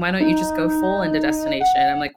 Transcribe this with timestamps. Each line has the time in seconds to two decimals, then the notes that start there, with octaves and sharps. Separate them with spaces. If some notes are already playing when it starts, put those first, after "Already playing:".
0.20 D#4
1.61 F#5